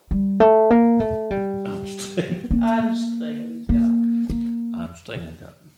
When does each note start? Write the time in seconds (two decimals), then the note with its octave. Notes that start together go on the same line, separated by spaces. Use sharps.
0.11 G3
0.40 A3
0.70 A#3
1.00 A3
1.31 G3
2.51 A#3
3.69 A#3
4.30 A#3